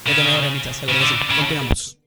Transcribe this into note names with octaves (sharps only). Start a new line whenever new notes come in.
C#3
C#3
D3
C#3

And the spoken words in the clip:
Que te mejores, Nita, seguro que sí. Continuamos.